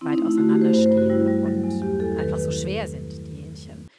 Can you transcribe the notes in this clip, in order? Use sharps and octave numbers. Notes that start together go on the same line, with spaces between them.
C4 E4
D#4
A3
E4
A3 F#4
G4
A3
C5
G2 C5
C5
G2
F#4
G3 E4
G3
F#3
E2
E2 G4
E2 A4
D#3 B4